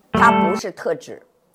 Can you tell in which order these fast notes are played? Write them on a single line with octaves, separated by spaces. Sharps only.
A3 G3 A4